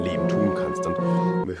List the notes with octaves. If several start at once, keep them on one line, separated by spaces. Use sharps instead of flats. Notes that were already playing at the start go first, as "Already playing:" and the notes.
Already playing: G#3 A3 C4 C#5
F3
F#3
F3 A#4
F#3